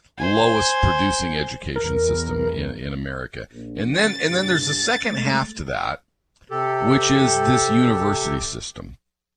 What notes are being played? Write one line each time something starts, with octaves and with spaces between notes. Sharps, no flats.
C5 G#5
E2 E3 A#4
A#1
C#3 A6
C2 G2
G#3 A3
C3 G4 A4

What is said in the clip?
lowest producing education system in, in America. And then and then there's a second half to that, which is this university system.